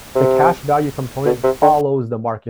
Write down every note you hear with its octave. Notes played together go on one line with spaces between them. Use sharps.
C3
B2
C3
D3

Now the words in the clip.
The cash value component follows the market.